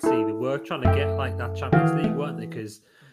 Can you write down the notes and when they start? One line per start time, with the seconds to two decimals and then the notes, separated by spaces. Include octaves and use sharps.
0.03 E4 A4
0.85 F#2 A3 E5 G5
1.72 D#3 E3 F#4 G#4 F5 G5
2.04 A3